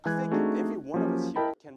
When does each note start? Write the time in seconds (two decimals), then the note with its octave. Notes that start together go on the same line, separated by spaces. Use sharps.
0.06 E3 G#3 G#5 F#6 G#6
0.31 A3 C4 D4 D#4 F#4 G#4
0.94 F3 F#3 A#3 C#4 G4
1.36 E4 A#4 D#5 G5 A5 B5